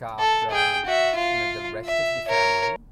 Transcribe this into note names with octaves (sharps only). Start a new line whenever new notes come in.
A4
G#4 G5
F#4 E5
F4 F5
E5
A#4 C#5